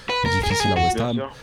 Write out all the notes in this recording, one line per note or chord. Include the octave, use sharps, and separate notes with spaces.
B4
A#4
G#4
A#4
G#4
F#4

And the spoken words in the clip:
difficiles à West Ham.